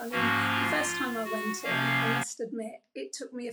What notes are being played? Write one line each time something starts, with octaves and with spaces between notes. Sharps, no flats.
G#2 F3 A#3 C#4 F#4
F4
F#4
C3 F3 A#3 C#4 F5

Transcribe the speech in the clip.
I mean, the first time I went in, I must admit, it took me a